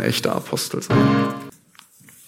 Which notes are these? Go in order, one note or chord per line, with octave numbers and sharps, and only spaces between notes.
A#2 C#3 G#3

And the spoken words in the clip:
echter Apostel sein.